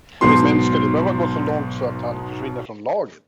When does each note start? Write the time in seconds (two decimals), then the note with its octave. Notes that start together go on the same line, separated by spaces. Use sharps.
0.21 B1 G#2 B2 C6